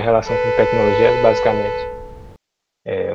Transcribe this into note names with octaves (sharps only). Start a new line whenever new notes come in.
A4 B4